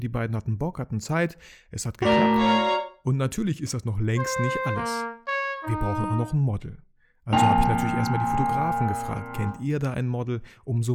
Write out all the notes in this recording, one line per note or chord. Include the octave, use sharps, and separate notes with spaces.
A2 F#4 A#4 D5
C#5 F5 A#5
C5
A#3
C#5
D#4
F2 A#2 G5 A5 F7